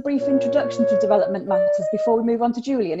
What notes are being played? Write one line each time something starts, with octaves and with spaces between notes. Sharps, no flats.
A#2 C#5
D5
D#5